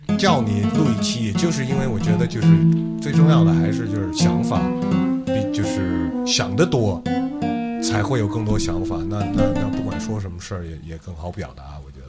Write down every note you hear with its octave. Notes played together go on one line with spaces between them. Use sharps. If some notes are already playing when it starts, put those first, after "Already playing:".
G#3
C4
B3
A3
A#3
A3 A#3
G#3
A3
G#3
A3
F#3 A3 A#3
F#3 A3
E3
F3 G#3
G#3
E3
A3
E3
B3
C4
D4
D#4
F3 A#3
C4
F#3 B3
G3
F#3 C4
C4
D4
C4 D#4 E4
D#4
B3
B3
B3 C4
D4
A#3
E4
D4
D#4
E4
A#3 D4
C4
C4 D4
D#4
A3 D4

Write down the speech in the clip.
叫你录一期，就是因为我觉得就是最重要的还是就是想法，比就是想的多，才会有更多想法。那那那不管说什么事儿，也也更好表达。